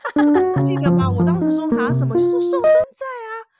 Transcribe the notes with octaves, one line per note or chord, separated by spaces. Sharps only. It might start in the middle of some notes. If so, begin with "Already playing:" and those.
D4
F#4
C#3
F3
G2
F3
D#4
A#3
C3
F4
D#5